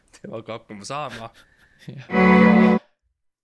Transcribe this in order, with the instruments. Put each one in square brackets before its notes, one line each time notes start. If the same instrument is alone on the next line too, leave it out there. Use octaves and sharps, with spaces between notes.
[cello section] D2 F#3 B4